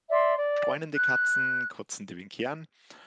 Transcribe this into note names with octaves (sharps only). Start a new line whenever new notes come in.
D5 E5 C6
D5
F#6